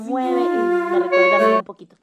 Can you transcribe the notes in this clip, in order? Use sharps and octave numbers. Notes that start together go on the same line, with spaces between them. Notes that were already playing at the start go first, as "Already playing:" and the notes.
F4
C#5
A3 A4